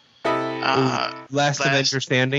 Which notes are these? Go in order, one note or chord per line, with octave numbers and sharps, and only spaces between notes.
C3 E4 A4 D#5 E5 B5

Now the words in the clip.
Uh, Last, Last- Avenger standing.